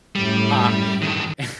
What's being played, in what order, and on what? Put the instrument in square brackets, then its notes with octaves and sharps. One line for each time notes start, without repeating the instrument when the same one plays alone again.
[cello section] F#2 A2 [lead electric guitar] G3
[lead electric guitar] G2 D#3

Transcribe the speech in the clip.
um